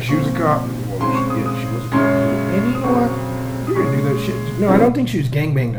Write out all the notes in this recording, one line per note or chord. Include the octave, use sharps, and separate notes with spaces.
A#2 F3 C4 C#6
C#3 G#3 C4 C6
C#6
D#6
D#6
F#2 C#3 G#3 C#4 C6
D#6
F2 C#3 F#3 C4 C#6
D#6
A#2 G#3 C#4 C#6
C#3 F3 C4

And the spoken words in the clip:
She was a cop. Well, she, yeah, she was a cop. And you know what? If you're gonna do that shit, no, I don't think she was gangbanged.